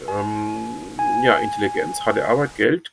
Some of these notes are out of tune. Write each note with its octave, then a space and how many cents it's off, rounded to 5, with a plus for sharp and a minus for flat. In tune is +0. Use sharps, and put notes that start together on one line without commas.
G#5 +35
G#5 -5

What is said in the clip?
Ähm, ja, Intelligenz, harte Arbeit, Geld,